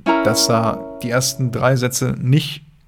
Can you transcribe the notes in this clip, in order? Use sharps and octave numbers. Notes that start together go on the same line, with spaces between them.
C#4 E4 A#4 A#5